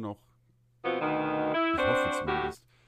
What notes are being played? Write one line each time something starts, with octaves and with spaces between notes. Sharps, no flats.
B2 F3 B3 C4 F4
D2 B2 D#3
E4
C4 D4 F#4 C5
A2 F#4 G4